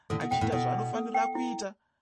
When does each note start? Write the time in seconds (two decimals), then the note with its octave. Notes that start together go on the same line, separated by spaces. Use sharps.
0.10 A2 D3 A4
0.21 B2
0.31 B2 G5
0.41 A2
0.52 B2 A4
0.73 D5
0.94 A4
1.14 G5
1.35 E4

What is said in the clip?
achiita zvaanofanira kuita.